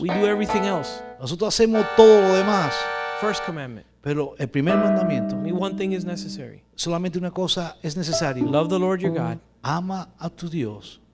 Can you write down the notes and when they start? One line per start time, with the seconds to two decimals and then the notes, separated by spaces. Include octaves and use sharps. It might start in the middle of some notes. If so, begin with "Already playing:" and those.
0.09 B3 D#4 G5
0.49 A3 B3
1.74 A#4 D5 F#5 G5 A5
4.69 G3 D#4 G4 B4 E5
8.13 E5
8.41 D4
9.04 E3